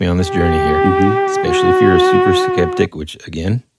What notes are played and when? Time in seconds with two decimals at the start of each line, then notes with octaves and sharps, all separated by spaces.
0.24 G4
1.47 F#4